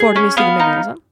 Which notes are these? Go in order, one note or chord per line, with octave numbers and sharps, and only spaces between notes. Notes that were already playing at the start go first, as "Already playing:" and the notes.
Already playing: G#4
C#4
B3 F5
D#4